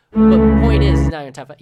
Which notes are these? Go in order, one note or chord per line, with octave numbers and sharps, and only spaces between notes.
C#2 C#3 E3 A3